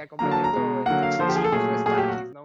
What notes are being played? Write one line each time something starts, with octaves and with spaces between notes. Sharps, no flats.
D3 F#3 A#3 A#5
A5
A#5
B2 G#3
D3 F#3 A#3 F#5
F5
D3 F3 A#3 C5
G4
G#4
A4
A#2 F#3 A3 G#4
A#2 F#3 A3 G#4
G4
F#4